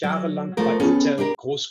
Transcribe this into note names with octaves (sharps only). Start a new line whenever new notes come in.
F#3
F3 A3 A#4
B3 C#4 G#4 A4
D4 E4 G4 A#4